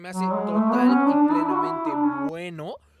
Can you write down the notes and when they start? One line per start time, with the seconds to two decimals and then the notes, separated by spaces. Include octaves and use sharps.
0.11 F#3
0.34 G#3
0.55 A3
0.72 B3
0.88 C#4
1.06 D4
1.22 D4
1.32 E4
1.42 D4
1.50 F#4
1.55 E4
1.88 D4
2.05 C#4